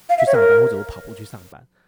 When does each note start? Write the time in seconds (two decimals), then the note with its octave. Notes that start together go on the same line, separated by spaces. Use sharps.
0.09 F5
0.18 E5
0.27 C#5
0.34 A#4